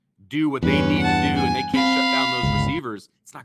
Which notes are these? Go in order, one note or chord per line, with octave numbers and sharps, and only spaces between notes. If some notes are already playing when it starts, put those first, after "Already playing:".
E2 G2 C#4 B4
F#5 A5
G#5
C4 F5 B5
G1 C#2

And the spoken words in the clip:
do what they need to do and they can't shut down those receivers, it's not